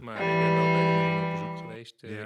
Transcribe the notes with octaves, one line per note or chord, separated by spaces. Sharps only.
E3 G3